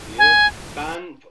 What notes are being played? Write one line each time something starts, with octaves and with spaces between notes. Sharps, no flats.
G#5